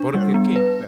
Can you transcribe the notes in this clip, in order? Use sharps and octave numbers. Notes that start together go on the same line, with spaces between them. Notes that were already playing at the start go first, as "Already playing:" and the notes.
Already playing: D4
G3
B3
B4